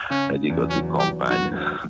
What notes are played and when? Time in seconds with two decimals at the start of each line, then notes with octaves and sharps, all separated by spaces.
0.11 C#3 C#4
0.30 C#3
0.50 E2
0.70 F#3 C#4
0.89 E2
0.99 G4
1.10 E2
1.30 D2 F#4
1.49 F#3